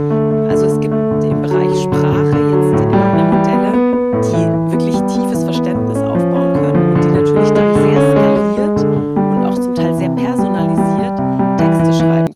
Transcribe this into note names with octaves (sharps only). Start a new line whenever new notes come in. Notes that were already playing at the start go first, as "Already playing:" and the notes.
Already playing: D3
A3
A3
D3
A3
A3
D3
D3
F#3
F#3
D3
D3
D3
F#3
A2
G3
E3
G3
B3
B3
B3
A2
E3
E3
B3
G3
B3
E3
B3
A2
C#4
F3
C#4
D3
F3
D3
D3
G#3
G#3
D3
C#4
G#3
G#3
G#3
D3
D3
G3
B3
B3
E3
C3
B3
G3
E3
G3
G3
C3
G3
E3
E3
E3